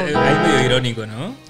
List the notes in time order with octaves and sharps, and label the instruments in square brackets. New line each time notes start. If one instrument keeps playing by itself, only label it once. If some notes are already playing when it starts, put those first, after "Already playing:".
[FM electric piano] B1 B3 [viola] D3 A#4 [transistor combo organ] G#3 E4 G5